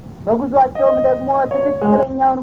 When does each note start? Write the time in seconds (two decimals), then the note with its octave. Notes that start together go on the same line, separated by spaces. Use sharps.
0.75 D#5
1.51 C#5
1.81 G#3